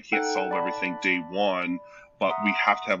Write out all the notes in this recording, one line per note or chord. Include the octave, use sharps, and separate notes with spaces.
D#4 A4 F#5 G5 F#6
D5 A5 B5
E5 F#5 A#5 C6 D#6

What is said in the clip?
can't solve everything day one, but we have to have